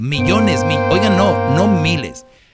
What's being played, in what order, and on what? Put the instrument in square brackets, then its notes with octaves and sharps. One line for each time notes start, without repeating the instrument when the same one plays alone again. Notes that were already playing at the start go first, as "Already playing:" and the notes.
[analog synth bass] G2 [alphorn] A#3 [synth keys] B3 D7 [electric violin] C5 G5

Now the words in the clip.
Millones. oigan, no, no miles.